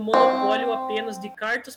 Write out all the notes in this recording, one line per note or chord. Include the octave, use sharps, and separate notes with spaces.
C4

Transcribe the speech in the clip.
monopólio apenas de cartas